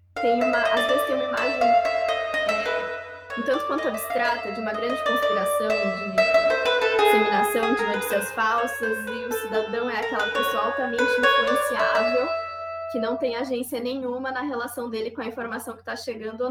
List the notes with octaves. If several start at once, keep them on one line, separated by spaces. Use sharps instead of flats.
F5
E5
E5
D#5
D5
D5
E5
F5
E5
D#5
D#5
E5
B4
C#5
D5
D#5
E5
F5
E5
D#5
D#5
D5
D5
E5
E5
E5
C5
B4
A4
G#4
G#4
A#4
B4
C5
C#5
C5
B4
A4
A4
A#4
B4
C#5
B4
C#5
D5
E5
E5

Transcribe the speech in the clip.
tem uma, às vezes tem uma imagem é, um tanto quanto abstrata de uma grande conspiração de disseminação de notícias falsas e o cidadão é aquela pessoa altamente influenciável que não tem agência nenhuma na relação dele com a informação que está chegando ou